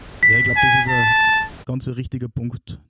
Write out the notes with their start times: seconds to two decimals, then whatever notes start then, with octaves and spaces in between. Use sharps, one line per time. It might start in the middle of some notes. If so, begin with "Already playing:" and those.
0.23 B6
0.57 G#5
0.89 A5